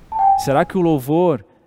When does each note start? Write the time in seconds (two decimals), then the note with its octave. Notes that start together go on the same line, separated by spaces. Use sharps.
0.12 A5
0.19 G5
0.26 G#5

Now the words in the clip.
Será que o louvor